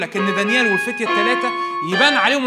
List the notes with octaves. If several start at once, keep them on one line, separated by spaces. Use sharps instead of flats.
G#4 C#5
G#5
F4 C#6
C#6
D5 G5